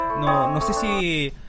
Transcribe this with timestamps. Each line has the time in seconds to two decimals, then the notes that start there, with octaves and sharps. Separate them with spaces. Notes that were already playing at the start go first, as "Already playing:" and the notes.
Already playing: E4 C5 D5
0.10 A3
0.27 C4 C#5 D#5
0.43 C4
0.61 A3
0.77 D4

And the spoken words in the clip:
No, no sé si